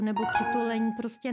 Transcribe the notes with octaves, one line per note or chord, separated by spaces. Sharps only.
A#5
F#5
F#6
G#5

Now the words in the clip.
nebo přitulení prostě